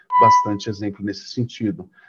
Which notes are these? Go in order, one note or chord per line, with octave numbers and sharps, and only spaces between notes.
B5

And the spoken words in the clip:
bastante exemplo nesse sentido.